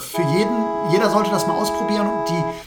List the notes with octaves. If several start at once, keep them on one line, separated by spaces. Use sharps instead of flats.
E4 G#4